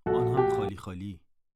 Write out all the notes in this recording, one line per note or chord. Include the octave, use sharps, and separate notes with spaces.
A#1 F#4 A4
G4